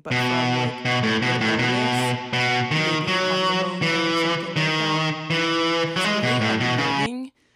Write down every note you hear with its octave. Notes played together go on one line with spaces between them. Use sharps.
B2
B2
A2
B2
A2
B2
B2
D#3
F#3
E3
D#3
E3
F#3
G#3
B2
A2
B2
C#3